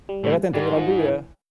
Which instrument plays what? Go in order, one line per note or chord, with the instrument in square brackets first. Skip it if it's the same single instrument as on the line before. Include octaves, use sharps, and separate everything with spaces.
[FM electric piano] G3
[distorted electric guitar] A2
[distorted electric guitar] G#2 [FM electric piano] G3
[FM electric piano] F3
E3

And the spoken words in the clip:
Jag vet inte, hur har du eh,